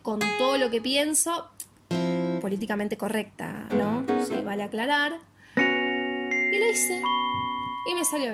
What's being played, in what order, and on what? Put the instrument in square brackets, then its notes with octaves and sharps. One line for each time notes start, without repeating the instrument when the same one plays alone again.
[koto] G#4
[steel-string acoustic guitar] F3 C4 E4
[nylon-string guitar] G2 C#3 G#3 A3 B3
A2 E3
B3 C#4 D#4 G#4 A#4
B3 C4 D4 E4 F4 A4
[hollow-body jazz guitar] B3 C#4 F#4 [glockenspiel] A#6 C#7 F7
[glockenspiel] C7
B5 C#6 G7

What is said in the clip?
con todo lo que pienso, políticamente correcta, ¿no? Sí, vale aclarar. Y lo hice y me salió